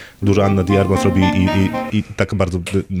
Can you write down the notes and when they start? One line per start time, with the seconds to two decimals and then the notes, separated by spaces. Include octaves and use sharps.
0.22 C3
0.32 D3
0.42 C3 D#3 G4
0.69 C3 F4
0.95 A#2 C4
1.21 A#2 D4
1.47 D#4
1.73 C4